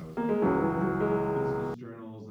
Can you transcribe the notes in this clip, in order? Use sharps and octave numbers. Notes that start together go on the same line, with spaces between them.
A#3
G#3
C#2 C#3 E3 F#3
E3
F#3
G#3